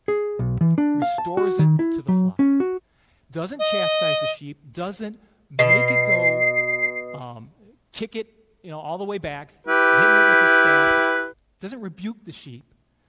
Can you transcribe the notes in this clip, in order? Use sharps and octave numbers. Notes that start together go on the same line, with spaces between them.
G#4
B1
E3
D4
F5
A5
F#4
D#3
E4
F#3
C#4
F#4
D#5
B2 C7
E4 G4 B4